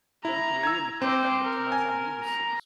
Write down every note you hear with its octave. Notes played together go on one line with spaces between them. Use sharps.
E4 A#5
E6 G#6
C4 C5 D6
A#4
G#5
A#5